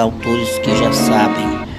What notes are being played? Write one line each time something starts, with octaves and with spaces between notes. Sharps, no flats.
C5
C#3 A3 A#3 E4 C5
A#3 D#4 F#4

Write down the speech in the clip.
autores que já sabem